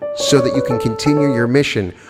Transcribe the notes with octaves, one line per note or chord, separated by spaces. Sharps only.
D5
C#5
D5
C#5
B4
A4
A4
C#5